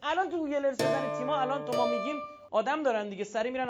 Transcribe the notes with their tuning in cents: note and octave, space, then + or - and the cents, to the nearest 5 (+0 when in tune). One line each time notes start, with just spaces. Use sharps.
D3 +25
D5 +15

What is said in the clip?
الان تو گوگل ارث بزنید تیما الان تو ما میگیم آدم دارن دیگه سری میرن